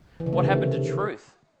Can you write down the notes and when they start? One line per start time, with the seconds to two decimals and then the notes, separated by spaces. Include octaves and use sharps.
0.20 E3
0.26 C#3
0.33 A3
0.39 C3
0.45 D#3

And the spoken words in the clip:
What happened to truth?